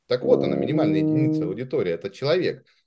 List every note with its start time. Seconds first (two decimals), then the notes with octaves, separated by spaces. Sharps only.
0.23 C#2
0.68 D#3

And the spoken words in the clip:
Так вот она, минимальная единица аудитории– это человек.